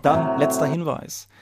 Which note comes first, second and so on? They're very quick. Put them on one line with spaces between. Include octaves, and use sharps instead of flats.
C3 A2 F#3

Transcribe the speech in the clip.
Dann letzter Hinweis.